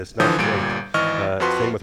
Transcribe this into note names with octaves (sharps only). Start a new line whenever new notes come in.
D3 E3 F3 D#6 G6
G1 A#2 G3 D7
G#1 E3 D#5 C#6 F6
F2 F3 F#4 B4 C6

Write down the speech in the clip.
It's not great. Uh, same with